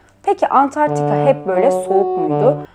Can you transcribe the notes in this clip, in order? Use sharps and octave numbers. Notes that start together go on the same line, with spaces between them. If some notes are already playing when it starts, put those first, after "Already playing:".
D3
F#3
F#4
D3